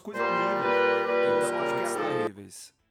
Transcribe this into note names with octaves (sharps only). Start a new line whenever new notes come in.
A#2 G3 C5
B4
A#2 G3 B4
A#4
G#2 F3 A4